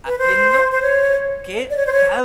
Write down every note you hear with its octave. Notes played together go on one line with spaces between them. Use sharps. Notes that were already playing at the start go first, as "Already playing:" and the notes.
B4
C5
C5
C#5
D5
C#5
C5
C#5